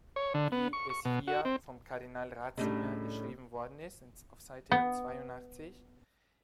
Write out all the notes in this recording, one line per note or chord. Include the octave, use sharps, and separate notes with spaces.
C#5
D3
B3
C#6
C#6
B2
F#4
C4
A2 C#3 G3 A3 D4 D#4
B3